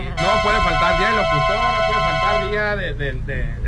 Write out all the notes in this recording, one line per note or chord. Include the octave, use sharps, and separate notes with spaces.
E5 F#5 C6